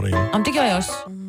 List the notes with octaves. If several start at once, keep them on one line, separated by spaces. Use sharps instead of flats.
C3 E4 C#5 E5 C6 A6
D#4 G4 A4 F#5 G#5
C4 C#4 D5 C#6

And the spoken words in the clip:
derhjemme. Om det gjorde jeg også.